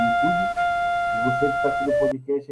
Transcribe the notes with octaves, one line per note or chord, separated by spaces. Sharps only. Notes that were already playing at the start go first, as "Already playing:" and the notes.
Already playing: F5
F5
D5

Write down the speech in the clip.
YouTube. E você que está aqui no podcast